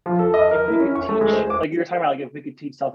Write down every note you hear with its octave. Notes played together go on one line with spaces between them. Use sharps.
F3
A4
D#5
A#4
E4
C#4
C#6
A3
G#3
C5
D6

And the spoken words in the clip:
if we could teach, like you were talking about, like if we could teach self